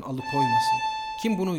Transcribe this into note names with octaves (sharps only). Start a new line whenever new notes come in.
A5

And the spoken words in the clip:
alıkoymasın. Kim bunu